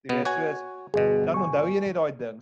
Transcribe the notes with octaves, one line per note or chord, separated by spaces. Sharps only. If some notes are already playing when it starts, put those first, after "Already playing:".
B2 B3
F#4 C#5 G#5
G1 B2 G#4 D#5
G#5 C#6